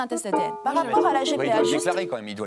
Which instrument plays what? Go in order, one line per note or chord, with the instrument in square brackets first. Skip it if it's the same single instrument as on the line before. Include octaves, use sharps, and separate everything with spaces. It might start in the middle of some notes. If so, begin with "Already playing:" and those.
Already playing: [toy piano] F5
[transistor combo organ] E4
[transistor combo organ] D#4 [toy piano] G#4 C5 F5 A5
[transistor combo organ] D4
[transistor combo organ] D#4 [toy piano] F4 A4 C5
[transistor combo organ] D#4
D#4
D4
D#4
[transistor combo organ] D4 [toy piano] F4 A4 C5
[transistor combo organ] D#4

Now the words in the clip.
un test ADN. Par rapport à la Ouais, il GPA, doit le juste, déclarer quand même, il doit